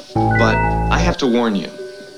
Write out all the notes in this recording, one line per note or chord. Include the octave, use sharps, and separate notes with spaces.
A1 E4 G5 G#5
F#6 B6
E5 A#5 E7
G#5
D5 F#5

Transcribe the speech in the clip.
but I have to warn you.